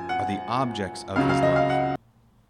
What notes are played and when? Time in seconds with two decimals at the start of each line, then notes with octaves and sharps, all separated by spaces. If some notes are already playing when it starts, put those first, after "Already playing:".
Already playing: F#2 F3 G#5
0.09 F#5
1.16 C#2 C#3 F#3 F5
1.29 F5
1.42 D#5
1.56 F5
1.70 F#5